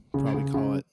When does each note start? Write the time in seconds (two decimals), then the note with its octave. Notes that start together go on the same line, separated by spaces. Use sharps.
0.14 C#3
0.34 C#3
0.54 C#3